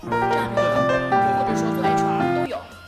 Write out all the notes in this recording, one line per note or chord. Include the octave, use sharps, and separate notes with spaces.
A#2 F3
A#4
G4
A#4
A#2 G3
D5
C3 F3 D5
C5
D5
A#2 G3 G4
A2 E3 G3
A2 E3 G3 G4
C3 F3 F4